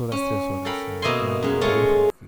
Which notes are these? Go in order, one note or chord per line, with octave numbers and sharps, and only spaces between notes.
C#4
A4 A#4 F5 G5 B5
B2 A#3 D#5 E5 G#5 C6
F#2 G#3
G#3 A3 F4 C#5